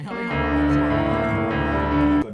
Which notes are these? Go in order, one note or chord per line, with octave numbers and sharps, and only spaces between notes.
A#3
D2
D3
D2
A2 E4
A#3
A2
D2
G3
D3